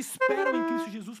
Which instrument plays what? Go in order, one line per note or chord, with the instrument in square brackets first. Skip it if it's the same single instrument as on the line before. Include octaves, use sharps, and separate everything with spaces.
[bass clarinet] C5
G#4
G4
C5
E4